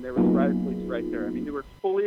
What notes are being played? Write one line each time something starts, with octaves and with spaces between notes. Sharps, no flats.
F#3 A#3 B3 D#4 F4 G#4